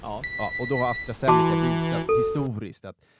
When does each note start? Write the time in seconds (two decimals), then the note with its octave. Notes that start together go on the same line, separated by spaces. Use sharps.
0.24 B6
1.28 E3 F#4 A5 D6
2.09 A4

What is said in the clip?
Ja. Ja, och då har AstraZeneca visat historiskt att